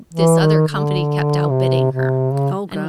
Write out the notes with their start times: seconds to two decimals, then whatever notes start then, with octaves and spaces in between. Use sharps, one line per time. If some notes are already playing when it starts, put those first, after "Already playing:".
0.13 E3
0.41 D#3
0.68 D3
1.50 C3
1.92 C3
2.33 C#3